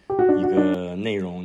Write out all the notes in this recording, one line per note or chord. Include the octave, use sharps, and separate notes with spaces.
G4
F#4
D4
F#4
D4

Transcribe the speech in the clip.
一个内容。